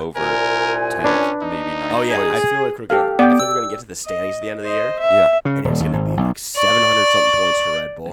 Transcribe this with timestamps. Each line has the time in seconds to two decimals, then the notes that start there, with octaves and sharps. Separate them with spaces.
0.15 C2 A#2 A#4 G#5
1.05 C#4 D4 B4
1.41 D#4
2.09 G#4
2.90 G4 A4 F5
3.19 B3 D5 G5
3.40 E6
4.06 D#5
4.62 C5 D#5
4.99 E5
5.45 C#3
5.65 D#1
5.80 D#2
5.93 G#1
6.17 B1
6.57 D5 C#6